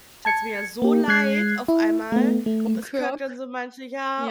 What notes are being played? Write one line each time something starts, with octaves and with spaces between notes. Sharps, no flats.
A5 G#6 C#7
A#3 G4
G#3 F#6 G#6 C7
E4
A3 B3
A3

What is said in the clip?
tat es mir ja so leid auf einmal, Um dass Kirk dann so meinte, ja,